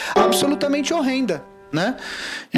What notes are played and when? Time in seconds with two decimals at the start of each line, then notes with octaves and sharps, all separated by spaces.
0.16 G3 F#4 D5